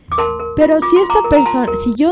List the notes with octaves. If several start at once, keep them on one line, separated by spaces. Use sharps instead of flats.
D6
A#4 A5 C6
A#4
F4
F4 D6
C6
F4
A#5 D6
A#4
A#5
F4 A5 C6
A#4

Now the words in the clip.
Pero si esta persona, si yo